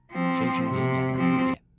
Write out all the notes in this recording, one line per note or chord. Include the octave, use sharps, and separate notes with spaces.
F3 C4
C3
F3 C4